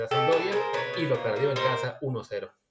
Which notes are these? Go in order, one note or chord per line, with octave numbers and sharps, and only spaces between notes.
B2 G4 A4
B2 A4 B4
G#3 A#4 C5
B2 B4 C#5
B2
A#3
G3
A#2 A#4 C5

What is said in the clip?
la Sampdoria y lo perdió en casa 1-0.